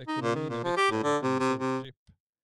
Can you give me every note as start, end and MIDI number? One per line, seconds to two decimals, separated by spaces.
0.07 0.19 63
0.22 0.35 46
0.35 0.46 51
0.50 0.63 46
0.64 0.76 53
0.77 0.91 67
0.91 1.01 45
1.03 1.17 50
1.23 1.36 48
1.39 1.53 48
1.59 1.78 48